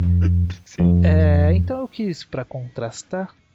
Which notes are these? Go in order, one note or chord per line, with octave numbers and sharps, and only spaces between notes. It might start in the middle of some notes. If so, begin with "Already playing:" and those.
Already playing: F2
F2